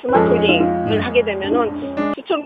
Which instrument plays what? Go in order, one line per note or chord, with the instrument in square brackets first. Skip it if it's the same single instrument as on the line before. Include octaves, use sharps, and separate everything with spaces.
[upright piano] B4
[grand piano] F2 F3 G#3 C#4 [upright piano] A4
[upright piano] G#4
G#4
F4
F4
D4
F4
D4
C#4
[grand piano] G#3 D4